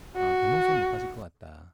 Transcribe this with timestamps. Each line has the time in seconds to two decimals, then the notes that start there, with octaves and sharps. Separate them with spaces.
0.16 F#4